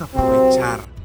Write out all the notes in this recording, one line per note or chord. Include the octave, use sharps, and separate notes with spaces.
C2 C3 F#3 C4